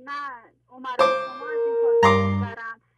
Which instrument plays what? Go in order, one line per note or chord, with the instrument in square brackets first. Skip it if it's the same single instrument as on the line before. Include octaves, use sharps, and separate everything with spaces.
[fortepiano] C5 D6
[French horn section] A#4
[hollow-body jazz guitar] G2 [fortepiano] A#5 C6 D6